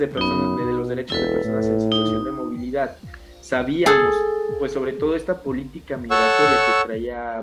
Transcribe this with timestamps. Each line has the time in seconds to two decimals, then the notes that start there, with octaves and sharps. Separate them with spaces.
0.17 F#2 B3 D#4
0.60 B2
1.10 E1 E4 A4 B4
1.45 A2
1.92 D#4
3.86 G#4 A4
6.11 A4 C#5 F#5 C#6 E6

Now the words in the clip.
de, personas, de, los derechos de personas en situación de movilidad sabíamos, pues sobre todo esta política migratoria que traía